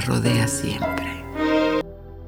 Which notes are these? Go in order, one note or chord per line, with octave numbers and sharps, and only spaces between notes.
C#3 C#4 D4 G6 F7
F#2 E5 F5 B5
D#4 A#4 C5